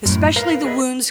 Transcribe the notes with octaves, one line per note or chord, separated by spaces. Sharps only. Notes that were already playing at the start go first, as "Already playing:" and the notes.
F#2 A2
A#4 B4 F5
G#4 A4 B4 C#5 D#5 E5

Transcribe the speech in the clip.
especially the wounds